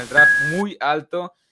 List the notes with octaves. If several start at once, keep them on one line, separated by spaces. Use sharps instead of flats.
G#6